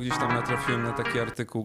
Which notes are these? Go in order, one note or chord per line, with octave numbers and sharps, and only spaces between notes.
B2 D#3 D#4
C#3 C#4
E3 G3 E4
C#3 G3 G4
G3 G#3 G#4
C#3
G3 A#3 A#4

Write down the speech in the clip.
gdzieś tam natrafiłem na taki artykuł,